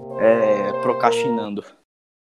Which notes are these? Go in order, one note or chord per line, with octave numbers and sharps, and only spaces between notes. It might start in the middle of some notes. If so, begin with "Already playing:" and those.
Already playing: C3 A#3
C5
C5
A#2 A#3 A#4